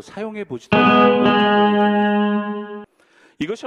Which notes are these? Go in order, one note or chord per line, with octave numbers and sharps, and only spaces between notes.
G#3 B3
G#3